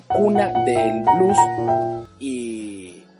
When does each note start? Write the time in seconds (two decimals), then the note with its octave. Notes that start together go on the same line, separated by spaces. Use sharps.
0.10 F#5
0.14 A#2 E5
0.35 A#2 F#5
0.55 A#2 F#5
0.75 A#2 E5 G5
0.96 A#2
1.07 F#5 A#5
1.17 A#2
1.29 G5
1.38 A#2 F#5 A#5
1.57 A#2
1.68 E5 G5
1.78 A#2